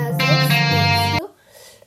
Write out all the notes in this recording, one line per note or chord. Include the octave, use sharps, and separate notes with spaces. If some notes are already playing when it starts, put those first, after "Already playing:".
Already playing: D3
F3
C4
D3
F3 A#3
G2
D3